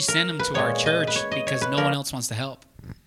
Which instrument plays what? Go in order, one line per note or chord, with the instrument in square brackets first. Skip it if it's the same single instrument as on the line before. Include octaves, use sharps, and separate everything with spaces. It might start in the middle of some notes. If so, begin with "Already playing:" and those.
Already playing: [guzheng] C#5
A#4
B4
A#2 G#3 B3 C#5
D#5
B4
C#5
D#5
C#5
B4
F3 A#3 A#4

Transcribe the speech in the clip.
send them to our church because no one else wants to help.